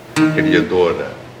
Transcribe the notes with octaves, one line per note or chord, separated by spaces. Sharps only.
D#3